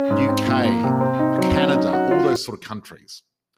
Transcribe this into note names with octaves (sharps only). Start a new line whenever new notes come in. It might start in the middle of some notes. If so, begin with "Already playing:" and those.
Already playing: C#4
G#2
C4
A#2
A#3
C3
C4
D#4
F#3
C#4
D#4
F#4
F4